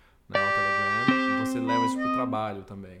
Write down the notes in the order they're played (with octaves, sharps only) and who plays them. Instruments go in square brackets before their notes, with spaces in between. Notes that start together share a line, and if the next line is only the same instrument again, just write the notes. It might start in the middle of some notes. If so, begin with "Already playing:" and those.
[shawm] G4 [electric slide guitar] D5
[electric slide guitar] C4 C5
[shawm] B5
D#5